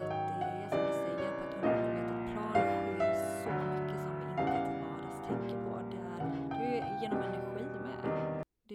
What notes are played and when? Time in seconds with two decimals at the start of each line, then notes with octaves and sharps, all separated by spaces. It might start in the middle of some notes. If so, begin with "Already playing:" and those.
Already playing: G#2 D#3 F#3 C#5
0.11 G5
0.41 F#5
0.71 C#2 C3 E3 G3 D5
1.18 C#5
1.63 C2 A#2 F3 D#5
2.55 G2 E3 G3 F5
3.00 E5
3.46 D2 D3 F#3
4.37 E2 C#3 E3 G3 F5
4.47 F#5
4.55 F5
5.28 C2 A#2 G3
6.20 D#2 C#3 E3 F#5
6.51 G5
6.82 G5
7.12 E2 B2 G3
8.03 E2 C3 D#3 G3